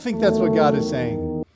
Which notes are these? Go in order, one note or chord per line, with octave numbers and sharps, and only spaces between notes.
E2 D#3 F#3 A3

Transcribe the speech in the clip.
think that's what God is saying